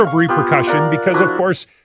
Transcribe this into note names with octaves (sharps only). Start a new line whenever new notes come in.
F5 C#6
B3 F4 G4
A#4 D5 F5 F#5
F3 D4 E4 F#4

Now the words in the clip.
of repercussion because, of course,